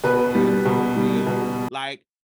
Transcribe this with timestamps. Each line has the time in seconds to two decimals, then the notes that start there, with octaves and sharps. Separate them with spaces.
0.04 B2 B4
0.35 G3
0.66 B2
0.96 G3
1.27 B2